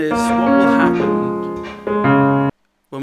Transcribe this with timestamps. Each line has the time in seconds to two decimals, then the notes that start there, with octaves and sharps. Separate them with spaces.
0.11 A#3
0.29 A#3
0.46 C#4
0.64 A#3
0.81 F3
1.00 G#3
1.87 G#3
2.04 C#3